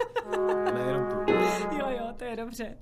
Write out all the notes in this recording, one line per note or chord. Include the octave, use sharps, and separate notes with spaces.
G#3 F#4
F#3 G#4 A4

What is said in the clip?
A nejenom tu. Jo, jo, to je dobře.